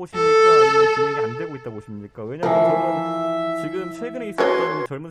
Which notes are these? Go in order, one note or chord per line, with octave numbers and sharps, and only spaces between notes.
A4
E3 F3 A#4 E5
F#4 B4 C#5 C6